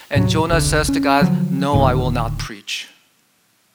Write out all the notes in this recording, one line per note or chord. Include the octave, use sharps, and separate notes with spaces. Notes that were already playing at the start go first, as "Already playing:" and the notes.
D#2 A2 C3 F#3
E1 C2 D3
C#4
D3 F3 F#3
D#1 D#2 A2 D3